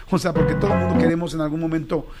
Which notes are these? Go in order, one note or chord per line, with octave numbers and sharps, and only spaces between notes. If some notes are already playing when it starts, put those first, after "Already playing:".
A1 C#3 F#3 B4
F#2 C5 E5 G#5
F2 F3 B3 D4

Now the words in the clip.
O sea, porque todo el mundo queremos en algún momento